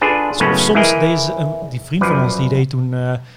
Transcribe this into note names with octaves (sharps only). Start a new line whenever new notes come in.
D4 F4 G#4 A4 B4
F#2 A2 C#3 B3 C#4 B4
E3 E4 G#4 A#4 D#5
F#2 F3 B4 D5